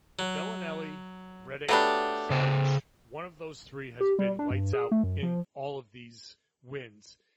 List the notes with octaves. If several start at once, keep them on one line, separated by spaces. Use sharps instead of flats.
F#3
F#3 A3 B3 D4 G4
C#3 C5
G4
G3
D4
G2
G#4
A3
F#2
F3